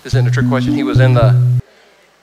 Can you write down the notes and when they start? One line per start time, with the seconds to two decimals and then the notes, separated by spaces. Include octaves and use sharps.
0.13 B2
0.41 B3
0.68 D4
0.95 B2
1.22 B2